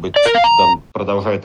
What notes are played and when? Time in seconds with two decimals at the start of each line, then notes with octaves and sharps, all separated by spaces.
0.16 D5
0.25 A#4
0.35 F5
0.44 A#5